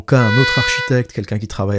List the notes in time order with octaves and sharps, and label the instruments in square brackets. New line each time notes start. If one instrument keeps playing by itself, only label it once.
[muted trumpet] B4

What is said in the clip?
cas, un autre architecte, quelqu'un qui travaille